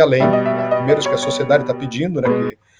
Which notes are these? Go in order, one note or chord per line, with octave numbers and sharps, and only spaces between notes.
B2 G3 E5
D#5
E5
E5
D#5
D#5
C#5
C#5
B2 G#3 B4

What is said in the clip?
além. Né? Primeiro, que a sociedade está pedindo né, que,